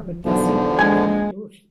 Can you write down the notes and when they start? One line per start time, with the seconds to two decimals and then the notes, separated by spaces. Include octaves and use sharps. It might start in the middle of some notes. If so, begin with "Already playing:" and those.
0.25 B1 E2 D3 F3
0.79 A#1 G#3 G#5